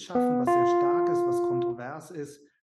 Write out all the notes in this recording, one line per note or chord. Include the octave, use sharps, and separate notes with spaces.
B3
F4